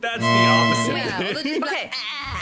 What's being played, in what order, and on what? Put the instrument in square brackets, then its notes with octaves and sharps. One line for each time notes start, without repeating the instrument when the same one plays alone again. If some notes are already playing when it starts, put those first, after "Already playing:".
[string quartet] A#2 E5 C6